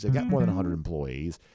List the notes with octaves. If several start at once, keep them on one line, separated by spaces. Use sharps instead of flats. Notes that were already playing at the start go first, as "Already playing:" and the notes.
C3
B3
F#3
F3
C#4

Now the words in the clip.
They got more than 100 employees.